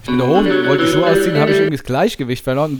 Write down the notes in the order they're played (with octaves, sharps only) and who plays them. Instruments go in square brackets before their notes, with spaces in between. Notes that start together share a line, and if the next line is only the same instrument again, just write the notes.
[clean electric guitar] B2
D3
G3
F#3
F#3
E3
F#3
F#3
G3
A3
G3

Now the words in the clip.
Ich bin da hoch, wollte die Schuhe ausziehen, habe ich irgendwie das Gleichgewicht verloren und